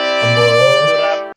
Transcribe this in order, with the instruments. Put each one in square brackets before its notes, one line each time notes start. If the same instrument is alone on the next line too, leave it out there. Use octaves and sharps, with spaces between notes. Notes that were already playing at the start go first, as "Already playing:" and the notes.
Already playing: [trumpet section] C4 E4 G4 D5
A3 E4 G4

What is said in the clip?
Embolo, Turam,